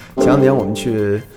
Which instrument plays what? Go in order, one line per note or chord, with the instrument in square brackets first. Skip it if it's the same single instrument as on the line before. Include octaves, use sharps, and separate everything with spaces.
[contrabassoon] C3 [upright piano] G3 D4 A4 C5
[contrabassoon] D3
C3